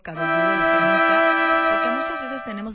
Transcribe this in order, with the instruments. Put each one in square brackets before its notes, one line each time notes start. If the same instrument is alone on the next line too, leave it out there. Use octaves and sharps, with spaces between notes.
[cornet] E4 [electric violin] D5 E5 [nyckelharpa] G5